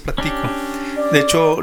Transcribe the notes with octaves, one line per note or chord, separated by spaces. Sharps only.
C#4 D4 G4
D5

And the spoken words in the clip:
platico. De hecho,